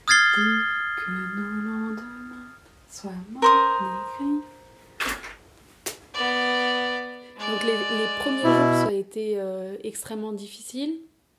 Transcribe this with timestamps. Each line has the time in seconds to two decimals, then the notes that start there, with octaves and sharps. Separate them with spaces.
0.08 D#6 F6 G#6 A6 C7 G7
3.42 A#4 C5 D#6
6.14 B3 D5
7.37 G#3 D5
8.44 B2 E4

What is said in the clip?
de que nos lendemains soient morts écrits. Donc les, premiers jours, ça a été euh, extrêmement difficile.